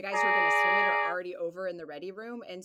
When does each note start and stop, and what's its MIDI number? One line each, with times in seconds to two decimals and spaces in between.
0.15 1.11 68
0.15 1.11 74
0.15 1.11 82